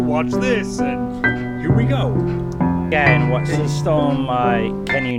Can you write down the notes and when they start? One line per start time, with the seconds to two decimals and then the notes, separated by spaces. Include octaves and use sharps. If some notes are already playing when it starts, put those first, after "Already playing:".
Already playing: B2
0.33 G3
0.78 B3
1.24 B2 G6 B6
1.70 C2
2.15 F3
2.61 F2
3.06 D3 B6 D7
3.52 D3
3.97 C4
4.43 G3
4.89 A6 C7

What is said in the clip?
Watch this. And here we go. yeah and what system uh, can you